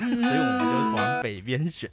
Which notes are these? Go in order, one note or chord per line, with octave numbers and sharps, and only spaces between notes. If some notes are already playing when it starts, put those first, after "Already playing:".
B3
E4
B3